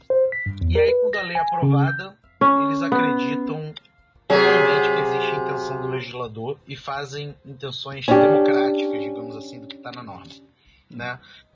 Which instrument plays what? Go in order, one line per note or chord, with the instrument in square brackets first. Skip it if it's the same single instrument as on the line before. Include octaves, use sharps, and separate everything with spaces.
[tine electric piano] C5
B6
G2
E2
A#4
B4
A#6
G#5
C#3
G6
[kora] C#4
B3
[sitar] C3 F#3 G#4
[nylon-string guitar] C#4 D4 G4